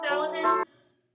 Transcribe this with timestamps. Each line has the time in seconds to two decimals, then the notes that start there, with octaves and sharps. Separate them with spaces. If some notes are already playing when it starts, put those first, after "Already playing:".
Already playing: D4 E4 A4
0.09 F#3
0.43 A3 A4 C5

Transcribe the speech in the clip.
Vallotton,